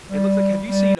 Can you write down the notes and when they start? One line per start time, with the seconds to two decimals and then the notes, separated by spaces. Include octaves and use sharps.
0.10 G3
0.69 G3